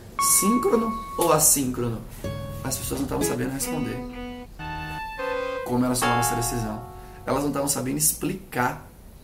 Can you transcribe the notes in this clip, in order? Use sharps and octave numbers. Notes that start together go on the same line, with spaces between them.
C#6
C2 G#2 D3 C#5
E1 C2
E4 G#4
B3
B3
D#2 D#3 F#5 A5
C#4 B4 C5 G5 D#6
F#4 A4 F5 G#5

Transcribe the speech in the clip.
síncrono ou assíncrono? As pessoas não estavam sabendo responder como elas tomavam essa decisão. Elas não estavam sabendo explicar